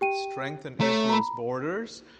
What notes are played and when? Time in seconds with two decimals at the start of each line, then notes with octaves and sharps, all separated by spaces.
0.01 G4 G5 D#7
0.80 A3 C#5 A#5
1.10 A#5 B5